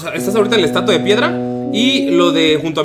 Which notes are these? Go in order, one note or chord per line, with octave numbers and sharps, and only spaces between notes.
B2
C#4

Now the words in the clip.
sea, estás ahorita en la estatua de piedra y lo de junto a